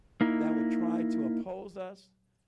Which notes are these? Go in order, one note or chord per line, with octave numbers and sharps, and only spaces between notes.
A#3 D#4 E4